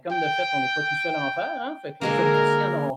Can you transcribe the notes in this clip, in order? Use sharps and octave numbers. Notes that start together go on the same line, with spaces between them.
G5
D3 G#3 A#3 A#4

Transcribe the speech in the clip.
comme de fait, on n'est pas tout seul à en faire, hein, fait que les autres aussi en auront